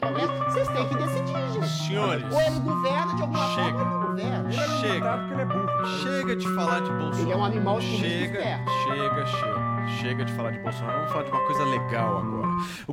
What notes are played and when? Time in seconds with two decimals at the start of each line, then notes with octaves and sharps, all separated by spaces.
0.02 C3 C#5
0.15 D5
0.24 C3 C#5
0.41 D5
0.46 C3
0.54 C#5
0.68 C3 D5
0.80 C#5
0.91 C3 D5
1.07 C#5
1.13 F3
1.35 C3 E5
1.57 D#3 E5
1.80 D#3
2.02 C3 E5
2.24 C3
2.46 C3
2.68 F3
2.90 F3
3.13 A#2
3.34 F3 D#5
3.57 A#2
3.79 F3
4.01 F#3
4.23 A#2
4.45 A#2
4.58 E5
4.67 A#2 D#5
4.90 F#3 E5
5.02 D#5
5.12 F#3 E5
5.34 B2
5.50 D5
5.56 B2
5.68 D5
5.79 F#3 A#4
6.00 F#3
6.23 F#3
6.45 F#3
6.67 F#3 B4
6.89 A#2
7.12 A#2
7.34 A#2
7.56 F#3
7.78 A#2
8.00 G3
8.22 G3
8.44 B2
8.67 G3 C5
8.89 G3 E5
9.00 D#5
9.11 B2
9.33 G3 D5
9.43 D#5
9.52 A#2 D5
9.78 G3
9.99 A#2
10.22 G3
10.44 G3
10.66 B2 E5
10.88 G3 D#5
11.10 G3 C#5
11.33 G3 C5
11.55 G3
11.76 B2
11.99 F3
12.21 A2
12.43 F3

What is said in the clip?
Congresso, vocês têm que decidir, gente. Senhores. Ou ele governa de alguma Chega. forma ou ele não governa. Ele é limitado porque ele é burro. Chega de falar de Bolsonaro. Ele é um animal político chega, esperto. Chega, chega. Chega de falar de Bolsonaro. Vamos falar de uma coisa legal agora. O